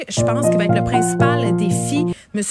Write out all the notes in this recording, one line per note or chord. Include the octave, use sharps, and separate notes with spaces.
A#2 D5
F3 D#5
A#2 F5
F3 F#5
A#2 F5
F3
A#2
F3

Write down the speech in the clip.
je pense, qui va être le principal défi, M.